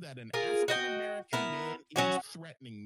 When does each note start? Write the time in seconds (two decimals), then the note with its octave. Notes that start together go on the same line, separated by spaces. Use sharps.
0.33 F4 G#4 A#4
0.68 F#4 D#5 G5
1.33 B3 E4 A#4
1.96 F#3 C#4 F#4